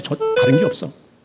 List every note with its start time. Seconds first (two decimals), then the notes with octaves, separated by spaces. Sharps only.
0.21 A4
0.36 B4
0.52 B4